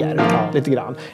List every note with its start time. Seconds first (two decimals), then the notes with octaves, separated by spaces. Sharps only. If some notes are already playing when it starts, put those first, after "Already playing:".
Already playing: D#3
0.18 F3 A#3 F4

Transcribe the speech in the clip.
Mm. Lite grann.